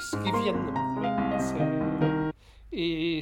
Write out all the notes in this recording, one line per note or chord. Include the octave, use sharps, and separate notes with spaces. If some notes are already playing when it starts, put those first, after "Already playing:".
Already playing: F6
G#2
A#5
A#3 C6
G#1
C3 A#5
G#3
F5
C2
D#5
C3
D#3 D#5
C2
D#3 A#4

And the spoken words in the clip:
ce qui vient. Ouais. Et